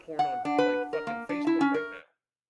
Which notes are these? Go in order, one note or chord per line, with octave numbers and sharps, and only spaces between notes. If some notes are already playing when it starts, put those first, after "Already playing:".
F#5
D4
B4
A#4
A#3
D4
E4
C#4
A#4